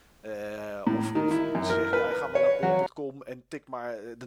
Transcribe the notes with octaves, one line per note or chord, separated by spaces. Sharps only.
A2
D#3
E4
F#2
A#4
B4
C#5
F#3